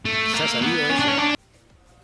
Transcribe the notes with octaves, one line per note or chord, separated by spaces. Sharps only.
A3
A#3
B3
C#4
D4
C#4
D4